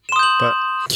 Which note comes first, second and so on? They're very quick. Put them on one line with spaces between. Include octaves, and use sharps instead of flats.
E7 C6 D#6 G6 F#7